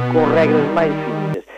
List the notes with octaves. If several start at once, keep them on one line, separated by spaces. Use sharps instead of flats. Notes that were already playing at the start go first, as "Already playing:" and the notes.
Already playing: B2 B3
G3
D#3
G3